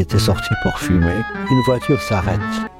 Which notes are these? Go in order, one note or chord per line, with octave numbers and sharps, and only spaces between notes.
A2
F5
F#5
D3
G#4
G3
B5
D5
G#2
A3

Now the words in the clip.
était sortie pour fumer. Une voiture s'arrête